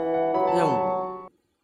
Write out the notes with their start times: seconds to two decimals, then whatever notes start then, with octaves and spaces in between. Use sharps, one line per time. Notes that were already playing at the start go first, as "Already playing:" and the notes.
Already playing: E3 F#5
0.14 F#5
0.34 F#3 B5
0.47 A5
0.60 C#6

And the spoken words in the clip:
任务